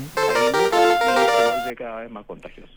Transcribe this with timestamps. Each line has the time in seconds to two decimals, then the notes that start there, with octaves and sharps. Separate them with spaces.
0.17 A4 C5
0.30 C5
0.35 A#4 D5
0.54 G4 A#4
0.72 F4 A4 F5
1.01 A#4
1.08 C5
1.16 G4 A#4
1.28 A#4 D5